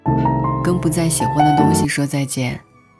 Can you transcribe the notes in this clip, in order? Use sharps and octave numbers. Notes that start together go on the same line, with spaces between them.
C2 C3 D#3 A3 A5
A#5
C6
A5
F#5
F#2 D#3 F#3 A3 A5